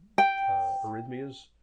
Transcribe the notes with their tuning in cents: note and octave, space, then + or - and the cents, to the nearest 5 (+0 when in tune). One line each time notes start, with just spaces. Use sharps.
G5 +0